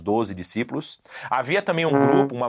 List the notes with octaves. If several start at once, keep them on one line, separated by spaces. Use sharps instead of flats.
C#3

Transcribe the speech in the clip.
doze discípulos. Havia também um grupo, uma